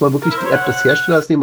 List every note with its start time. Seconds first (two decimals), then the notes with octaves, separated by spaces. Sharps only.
0.23 A#4
0.30 E4
0.37 C5
0.45 C#5
0.52 F#5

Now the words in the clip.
man wirklich die App des Herstellers nehmen.